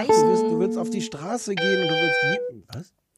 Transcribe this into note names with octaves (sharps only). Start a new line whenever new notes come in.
A#3 A4
B4 G5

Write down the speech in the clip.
Du weichen- wirst, du wirst auf die Straße gehen und du wirst je, was?